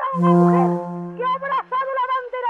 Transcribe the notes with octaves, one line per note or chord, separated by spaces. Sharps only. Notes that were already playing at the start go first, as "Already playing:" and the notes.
F3